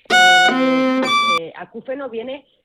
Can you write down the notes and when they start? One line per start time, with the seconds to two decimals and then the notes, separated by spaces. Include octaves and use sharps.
0.10 F#5
0.52 C4
1.06 D6